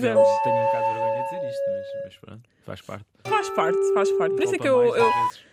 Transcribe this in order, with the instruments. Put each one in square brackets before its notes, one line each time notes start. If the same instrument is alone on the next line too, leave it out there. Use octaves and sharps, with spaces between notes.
[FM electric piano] C#5 [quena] A5
[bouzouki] G4 A4
[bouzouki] G#5 [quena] B5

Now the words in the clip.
já fizemos. Tenho um bocado de vergonha de dizer isto, mas, mas pronto, faz parte. Faz parte, faz parte. Por isso é que eu. Eu...